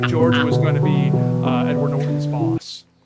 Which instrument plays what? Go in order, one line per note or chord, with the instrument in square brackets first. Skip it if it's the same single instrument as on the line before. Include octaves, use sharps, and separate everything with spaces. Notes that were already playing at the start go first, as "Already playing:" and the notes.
Already playing: [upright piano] B2
[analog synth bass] A2
[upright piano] B3
[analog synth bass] A2
[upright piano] B2 [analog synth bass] D3
[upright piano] F#3
[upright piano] B2 [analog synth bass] E3
[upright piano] B3
[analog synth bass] D3 [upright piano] D5
[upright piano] D4
[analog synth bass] B2 [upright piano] E3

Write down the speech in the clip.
George was going to be uh, Edward Norton's boss.